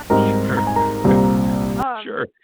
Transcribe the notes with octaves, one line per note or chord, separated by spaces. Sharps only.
G#2 G3 C4 A#4 A#5
A#5
G#5
A#4 A#5
C2 A#2 G3 C4